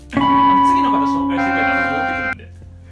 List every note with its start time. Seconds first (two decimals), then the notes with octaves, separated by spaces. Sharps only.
0.17 C#4 B5
1.37 C4 F5 G5